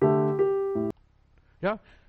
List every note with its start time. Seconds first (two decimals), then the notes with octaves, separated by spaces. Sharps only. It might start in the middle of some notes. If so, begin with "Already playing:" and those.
0.01 D3 A3 G4
0.39 G4
0.75 A2